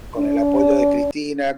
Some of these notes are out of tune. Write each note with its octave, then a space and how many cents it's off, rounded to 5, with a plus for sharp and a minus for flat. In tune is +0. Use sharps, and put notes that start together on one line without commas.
D4 -40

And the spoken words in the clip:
con el apoyo de Cristina,